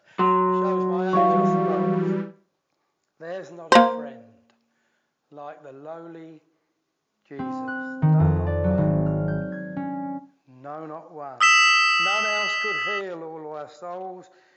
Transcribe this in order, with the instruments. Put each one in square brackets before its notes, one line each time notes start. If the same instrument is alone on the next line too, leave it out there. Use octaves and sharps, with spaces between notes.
[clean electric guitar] F#3 [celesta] C6
[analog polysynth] E3 G3 [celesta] F5 C#6
[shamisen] A#3 C5
[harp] C4
F#6
D#3
F2
D5
F#3
G#1
F6
G6
G#6
C#4
[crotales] D#6 E6 B6 E7